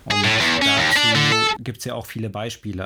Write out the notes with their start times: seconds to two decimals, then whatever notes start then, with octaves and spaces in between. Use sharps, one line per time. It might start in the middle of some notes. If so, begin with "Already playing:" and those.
0.11 G#4
0.24 A2
0.40 E2
0.62 C#4
0.77 D#2
0.96 D4
1.15 D3
1.32 A4